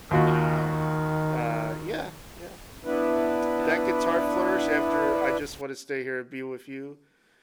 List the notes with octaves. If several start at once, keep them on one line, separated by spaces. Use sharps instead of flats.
D#2 D#3 F4 F#4
B3 D4 E4 B4